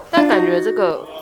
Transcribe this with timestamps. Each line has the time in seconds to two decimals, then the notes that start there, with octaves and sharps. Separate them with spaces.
0.17 D4 F4
0.31 D#4 F#4